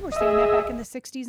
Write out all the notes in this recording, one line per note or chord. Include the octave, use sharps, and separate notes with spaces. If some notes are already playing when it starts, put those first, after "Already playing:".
G#4 D#5 E5